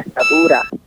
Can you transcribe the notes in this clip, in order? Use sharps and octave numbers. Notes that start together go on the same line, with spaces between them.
E6